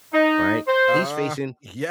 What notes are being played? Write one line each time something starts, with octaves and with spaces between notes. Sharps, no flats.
D#4
C5